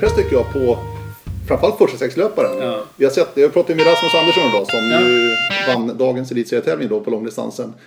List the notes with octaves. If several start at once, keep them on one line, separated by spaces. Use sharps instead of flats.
D#2 G#2 D3 A#4
B1 F2 G#2
C5
A#4
F5
G3